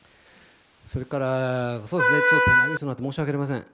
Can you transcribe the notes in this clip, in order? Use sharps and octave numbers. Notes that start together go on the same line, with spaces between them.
B4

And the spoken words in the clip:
それから、そうですね、ちょっと手前味噌になって申し訳ありません。